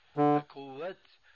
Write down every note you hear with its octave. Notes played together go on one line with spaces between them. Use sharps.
D3